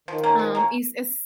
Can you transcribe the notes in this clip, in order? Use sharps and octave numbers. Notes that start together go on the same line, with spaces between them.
D#3 F3
A#3 C#4
F3
A#3 C#4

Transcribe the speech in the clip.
um, is